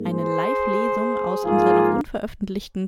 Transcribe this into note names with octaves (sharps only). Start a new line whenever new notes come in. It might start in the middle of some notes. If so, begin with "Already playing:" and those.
Already playing: G#2 G3 A#3
G#4 C5
G#2 F3 A#3 F4 G#4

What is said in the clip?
eine Live-Lesung aus unserer noch unveröffentlichten